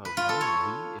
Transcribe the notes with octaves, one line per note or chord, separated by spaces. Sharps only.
B4
F4
A4
C#5